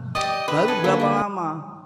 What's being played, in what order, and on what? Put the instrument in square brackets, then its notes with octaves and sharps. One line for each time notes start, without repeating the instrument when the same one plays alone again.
[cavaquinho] G4 D5 D#6 [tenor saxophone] D#5
[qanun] D4 [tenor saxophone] B4 [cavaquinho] B5
[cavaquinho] A4 [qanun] G#5
[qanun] D3 A#3 D#4
A#3 D4